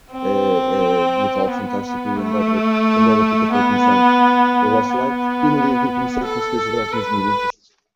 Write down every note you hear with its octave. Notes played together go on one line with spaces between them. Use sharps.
C4
B3
A3
B3
B3
A4
B4